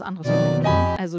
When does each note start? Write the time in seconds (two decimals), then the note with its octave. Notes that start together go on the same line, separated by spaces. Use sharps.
0.24 F2 B2 D#3 F#3 D5
0.64 F2 G4 D#5 G#5 B5